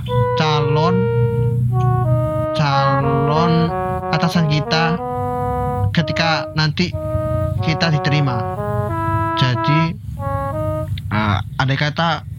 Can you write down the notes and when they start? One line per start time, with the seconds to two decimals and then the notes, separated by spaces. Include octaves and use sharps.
0.09 B4
0.41 A#4
1.72 F#4
2.04 D#4
2.69 C#4
3.02 A#3
3.35 A#3
3.67 F#3
4.00 F#3
4.33 G#3
4.65 A#3
4.98 B3
5.95 D#4
6.94 D#4
7.59 F#3
7.91 F#3
8.24 F#3
8.57 G#3
8.89 E4
9.54 E4
10.19 C#4
10.52 D#4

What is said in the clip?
calon calon atasan kita ketika nanti kita diterima. Jadi uh, ada kata